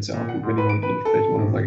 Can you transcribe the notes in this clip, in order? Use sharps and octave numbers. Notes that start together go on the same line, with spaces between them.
A#2
F#5
G#2
B4
D7
B4
A4
A#1